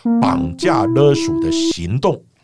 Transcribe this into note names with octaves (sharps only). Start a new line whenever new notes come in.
A#3
C4
E4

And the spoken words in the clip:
绑架勒索的行动。